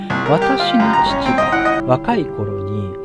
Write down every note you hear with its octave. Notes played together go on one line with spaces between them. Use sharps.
C2
A#4
G4
F4
F#2
A#5
C#4
C4
D#5
F#5
D#5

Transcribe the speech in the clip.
私の父が若い頃に